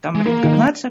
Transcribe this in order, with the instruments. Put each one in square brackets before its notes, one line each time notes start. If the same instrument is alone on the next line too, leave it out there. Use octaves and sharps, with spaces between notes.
[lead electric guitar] G#3
[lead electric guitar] A#3 [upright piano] A#4
[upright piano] D#3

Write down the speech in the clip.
там реинкарнация